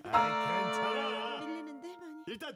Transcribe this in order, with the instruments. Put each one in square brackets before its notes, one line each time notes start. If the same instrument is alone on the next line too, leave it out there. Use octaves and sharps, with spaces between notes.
[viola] A3 D5 [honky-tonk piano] F5 A#5 E6